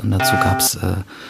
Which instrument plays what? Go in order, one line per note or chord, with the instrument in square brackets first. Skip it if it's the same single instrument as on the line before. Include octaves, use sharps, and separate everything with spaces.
[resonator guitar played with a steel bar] C3